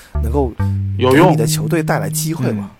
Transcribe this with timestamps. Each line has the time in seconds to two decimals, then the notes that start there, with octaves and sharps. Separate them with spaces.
0.15 D2
0.60 G2
1.19 D#3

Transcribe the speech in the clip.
能够有用你的球队带来机会嘛。